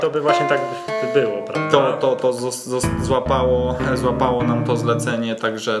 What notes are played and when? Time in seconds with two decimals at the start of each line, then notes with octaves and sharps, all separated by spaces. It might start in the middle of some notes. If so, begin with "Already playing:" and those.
0.28 F4
0.88 A3
1.55 D#3
2.84 G1 E2 A2 E3
3.26 D#2
3.80 D2 C3
4.40 A#2 D3 D#3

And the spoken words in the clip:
to by właśnie tak by było, prawda? To, to, to złapało, złapało nam to zlecenie, także.